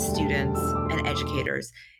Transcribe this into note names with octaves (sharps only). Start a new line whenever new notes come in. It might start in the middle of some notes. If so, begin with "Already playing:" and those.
Already playing: E1 D2 D3 G3 G5
A5
E1 D2 D3 F3 E6
E6
D6
C6
D6
E6
D6
C6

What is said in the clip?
students and educators